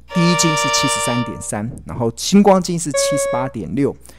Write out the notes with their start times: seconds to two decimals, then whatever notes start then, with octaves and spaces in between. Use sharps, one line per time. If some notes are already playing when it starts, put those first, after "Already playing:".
0.13 A#4 D5
2.94 C#5